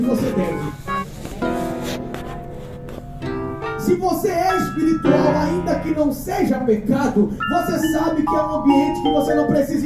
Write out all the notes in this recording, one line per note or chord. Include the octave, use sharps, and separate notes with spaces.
E4 F4 G4 D#5 D#7
A#1 G#2 D3 F3 G3 G#3 D4 A4
G#5 C6
F#6 C#7
G3 G4 C#5 D#5 F5 G5
F3 F#3 B3 E4 B4 D#5 F5
G2 C3 E4 G4
A4 G5 A5 A#5 D6 F6
E6 G#6
D3 F3 F#3 C4 D4
F2
E6 F6 A6 F7
D#4 E4 A6 F#7
G#5 B5 D6
F4 G#5 A#5 F7
A#4 G5 G7
A#4 F5 A6